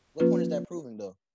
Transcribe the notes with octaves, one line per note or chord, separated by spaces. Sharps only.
F3 A#3 C#4 F4 B4